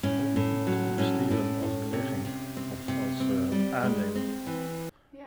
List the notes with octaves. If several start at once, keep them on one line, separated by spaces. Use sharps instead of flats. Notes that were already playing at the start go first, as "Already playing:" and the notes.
A2 C#4
A2
F#3
A2 C#4
A2
A2
C3
C3
C4
C3
C4
G3
G#3
C4
E3